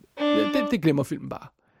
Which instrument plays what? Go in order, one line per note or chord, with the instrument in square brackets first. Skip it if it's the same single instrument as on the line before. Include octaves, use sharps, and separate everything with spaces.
[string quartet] D4